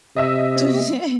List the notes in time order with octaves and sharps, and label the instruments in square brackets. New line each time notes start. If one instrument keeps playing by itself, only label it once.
[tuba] C3 [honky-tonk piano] D#5 E5 E6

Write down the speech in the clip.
就是